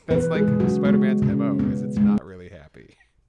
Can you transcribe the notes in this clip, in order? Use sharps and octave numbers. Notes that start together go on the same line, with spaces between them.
E3 B3 B4
G#3 G#4
C#3
F#3 F#4
G#3 B3
C#3
G#3 B3
G#3